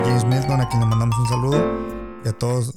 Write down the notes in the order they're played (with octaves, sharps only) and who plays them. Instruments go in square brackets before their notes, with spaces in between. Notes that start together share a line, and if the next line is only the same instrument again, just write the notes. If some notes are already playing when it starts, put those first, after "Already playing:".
Already playing: [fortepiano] F#2 F#3 A#3 F#4 A#4
[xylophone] F#5
D#5 G5
G5
F#5 A5
C6
G5 A#5
D6
C6 D#6
A#5 D6
A#5
A5 C6
[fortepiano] A#2 A3 C4 [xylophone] D5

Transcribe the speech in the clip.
James Milton, a quien le mandamos un saludo, y a todos